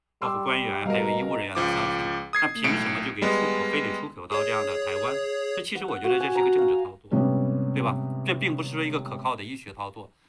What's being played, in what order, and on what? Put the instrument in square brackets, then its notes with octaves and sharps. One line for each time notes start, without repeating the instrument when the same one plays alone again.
[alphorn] G3 [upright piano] C6 D6 E6
[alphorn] B2 [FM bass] G3 [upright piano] A#4 F5 [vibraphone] D#5 A#5
[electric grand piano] C#2 F3 D6
D#6 G#6 C7
B1 A2 C#7 D7
G3 G#3 B3
[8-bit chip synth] G#4 C#5
[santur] F#5
F#5
F#4
G#5
A#5
F5
[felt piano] G#2 C3 G3 B3 C#4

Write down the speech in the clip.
包括官员还有医务人员都不相信，那凭什么就给出口，非得出口到这样的台湾？这其实我觉得这是一个政治操作，对吧？这并不是说一个可靠的医学操作。